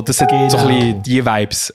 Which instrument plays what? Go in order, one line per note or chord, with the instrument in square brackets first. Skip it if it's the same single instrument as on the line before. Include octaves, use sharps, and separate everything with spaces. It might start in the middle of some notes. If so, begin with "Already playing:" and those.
[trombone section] G#4 [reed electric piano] F#5 G5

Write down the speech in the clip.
Das hat so Genau. ein bisschen die Vibes.